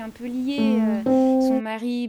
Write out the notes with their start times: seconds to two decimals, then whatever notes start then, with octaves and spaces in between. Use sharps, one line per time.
0.58 A3
1.06 C4